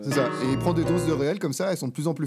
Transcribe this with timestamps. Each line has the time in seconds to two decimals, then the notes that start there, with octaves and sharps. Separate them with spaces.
0.11 D#3 F#3 D4 G#4
0.45 A#1 A#5
0.83 C4 F4 B4 C#5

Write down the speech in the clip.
C'est ça. Et il prend des doses de réel comme ça, elles sont de plus en plus